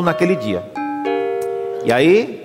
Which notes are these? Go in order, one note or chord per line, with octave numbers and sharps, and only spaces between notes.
D#5 C#6
D4 G#5
G4 A#4 F5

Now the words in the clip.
naquele dia. E aí